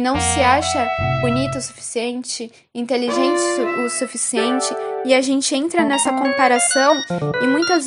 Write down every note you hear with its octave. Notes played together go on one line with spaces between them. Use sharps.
F2 A#3 F#5
E5
F#1 A2 C3
F4 D5
E5
G4 A4 D5 E5 F#5
A3
A#5
C4
C#5
F5
F#6
A#6
F3
D3
B4
F6